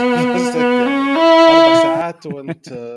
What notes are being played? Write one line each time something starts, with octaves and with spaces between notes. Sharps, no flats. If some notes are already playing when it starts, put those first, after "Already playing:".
Already playing: B3
B3
C#4
E4